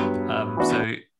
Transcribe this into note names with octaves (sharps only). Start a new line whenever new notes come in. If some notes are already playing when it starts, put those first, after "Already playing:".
Already playing: G2 F#3 B3
E3 B3 D4 F#4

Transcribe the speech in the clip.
Um, so